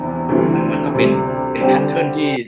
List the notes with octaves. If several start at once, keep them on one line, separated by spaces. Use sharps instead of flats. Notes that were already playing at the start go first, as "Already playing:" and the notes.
Already playing: E2 C3 E3 B3 D4
D2 C3 E3 G3
D2 C3 G3
D3 G3 C4 G4